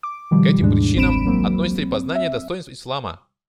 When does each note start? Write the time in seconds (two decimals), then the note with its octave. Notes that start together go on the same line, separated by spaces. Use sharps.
0.03 D6
0.31 B2 D#3 F3 G3
0.61 D#2 G#2 E3 G#3 D4
0.96 G1 C2 C4 B5 D7 E7
1.26 F#3 A#3 C4
2.15 E5